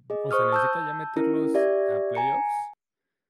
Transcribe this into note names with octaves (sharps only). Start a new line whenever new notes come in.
G#4 D#5
C5 C#6 D#6 F6
A5 E6 G6
C#4 E4 A#4
G4 D5 E5
G#5 A#5 C#7